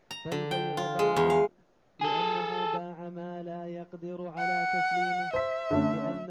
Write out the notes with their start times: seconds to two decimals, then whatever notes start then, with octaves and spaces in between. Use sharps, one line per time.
0.11 A#5
0.32 D3
0.51 G5
0.77 F4
0.99 G#3
1.16 E2
1.30 F5
2.01 G#4 A4
4.38 F#5
5.33 C5 E5 B6
5.71 D3 A3 C#4